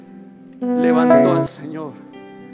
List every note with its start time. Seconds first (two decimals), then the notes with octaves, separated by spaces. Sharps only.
0.62 B3
1.10 C#3 E4